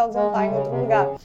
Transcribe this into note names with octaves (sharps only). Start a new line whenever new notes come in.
G#3
G3
C#3
C3
C#3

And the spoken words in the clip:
ausentar em outro lugar.